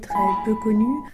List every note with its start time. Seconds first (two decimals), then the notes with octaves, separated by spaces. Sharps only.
0.10 G#5
0.15 G#2 G#3 B5
0.76 B5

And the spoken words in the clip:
très peu connue,